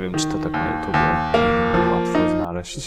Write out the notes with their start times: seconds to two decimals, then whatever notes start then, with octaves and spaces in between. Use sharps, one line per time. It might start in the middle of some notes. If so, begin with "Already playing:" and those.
0.14 D#3
0.54 D#2
0.94 D#2
1.34 A#3
1.74 F3
2.15 D#4